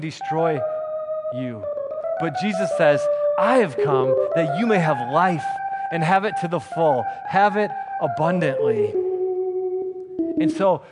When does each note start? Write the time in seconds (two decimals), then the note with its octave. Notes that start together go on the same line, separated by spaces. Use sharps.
0.21 G5
0.38 F5
0.57 D#5
1.63 D5
1.77 C#5
1.91 D#5
2.04 E5
2.17 F#5
2.35 F#5
2.53 E5
2.71 D5
3.78 G#4
3.91 G4
4.04 C5
4.17 D5
4.32 E5
4.48 F5
4.67 F#5
4.84 G#5
5.12 G5
5.39 G5
5.56 G5
5.73 G5
5.91 G5
6.27 G5
6.72 F5
6.85 F#5
6.98 G5
7.25 G#5
7.52 G#5
7.70 G5
7.87 G5
8.05 F5
8.24 C#5
8.41 C5
8.59 A4
8.76 G#4
8.94 F#4
10.19 E4
10.37 D#4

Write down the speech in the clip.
destroy you. But Jesus says, I have come that you may have life and have it to the full, have it abundantly. And so,